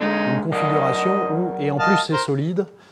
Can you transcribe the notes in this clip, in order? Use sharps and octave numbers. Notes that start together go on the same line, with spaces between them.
D3 G#3 D#4 G#4
F#3 A#4 D5 D#5
D#5 F5 A5
A#4 C5